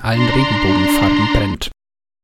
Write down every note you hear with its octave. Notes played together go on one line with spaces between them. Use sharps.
D4 A#5 C6